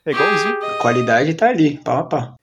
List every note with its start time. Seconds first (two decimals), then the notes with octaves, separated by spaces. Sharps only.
0.13 G4 G#4
0.62 D#5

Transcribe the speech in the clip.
É igualzinho. A qualidade tá ali, pau a pau.